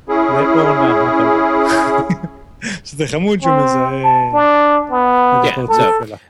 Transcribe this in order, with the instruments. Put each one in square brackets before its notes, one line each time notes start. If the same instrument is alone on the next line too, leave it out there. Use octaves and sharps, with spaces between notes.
[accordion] C#4 E4 G#4
[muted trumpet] C4
A5
D4
B3
A4